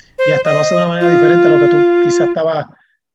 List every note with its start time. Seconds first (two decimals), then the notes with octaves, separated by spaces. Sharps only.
0.19 C5
0.45 D#5
1.01 F4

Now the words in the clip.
y hasta lo hace de una manera diferente a lo que tú quizás estabas